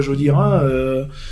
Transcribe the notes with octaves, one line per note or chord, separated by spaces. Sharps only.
C#2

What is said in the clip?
Je veux dire, hein, euh,